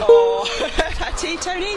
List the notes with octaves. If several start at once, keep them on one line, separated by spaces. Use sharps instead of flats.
A#4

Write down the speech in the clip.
Oh, a ti, Tony?